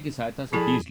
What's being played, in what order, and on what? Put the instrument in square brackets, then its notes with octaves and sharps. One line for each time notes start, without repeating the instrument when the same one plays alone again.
[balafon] F3 E4 A4 [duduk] G#4 [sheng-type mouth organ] A5 B5